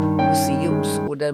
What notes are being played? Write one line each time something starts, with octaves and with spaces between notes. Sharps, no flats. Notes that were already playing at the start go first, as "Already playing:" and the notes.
Already playing: G2 D#3
C#4 G5
D#3
G#3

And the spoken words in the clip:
Museums- oder